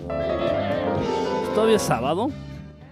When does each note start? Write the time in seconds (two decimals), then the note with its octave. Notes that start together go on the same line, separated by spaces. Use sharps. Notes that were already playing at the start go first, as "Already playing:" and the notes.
Already playing: F2
0.10 D5 E5
0.29 C#5 D#5
0.41 D5 E5
0.54 D#5 F5
0.68 F2 C5 D5
0.86 G#4 A#4
1.05 F2 G4 A4
1.25 A4 B4
1.43 F2 A#4 C5
1.62 B4 C#5